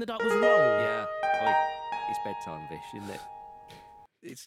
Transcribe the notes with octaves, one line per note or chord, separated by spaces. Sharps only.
A#4
G#4
D#5
G5
G5
A#5
G#5